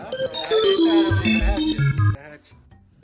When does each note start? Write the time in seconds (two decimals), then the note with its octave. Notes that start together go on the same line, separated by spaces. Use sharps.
0.12 C5
0.34 A#5
0.51 A4
0.64 G4
0.78 E4
1.10 G2
1.25 A3
1.40 G#1
1.57 D#4
1.78 C#3
1.98 G#2